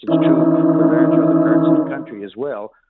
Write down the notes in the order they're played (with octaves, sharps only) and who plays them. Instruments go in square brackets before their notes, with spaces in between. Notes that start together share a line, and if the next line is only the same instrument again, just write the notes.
[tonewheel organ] D#3 E3 C#4 D#4 E4